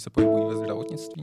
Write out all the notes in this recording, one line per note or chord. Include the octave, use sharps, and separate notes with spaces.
E4 A4